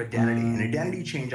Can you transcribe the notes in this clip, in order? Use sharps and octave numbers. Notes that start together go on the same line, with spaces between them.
A#2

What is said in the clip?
identity. And identity change,